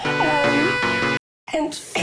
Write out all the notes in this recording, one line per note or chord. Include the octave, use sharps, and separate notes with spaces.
B2 D3 B4
A#2 C#3
F#2 A#2
A#2 C#3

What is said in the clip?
Ehm, en,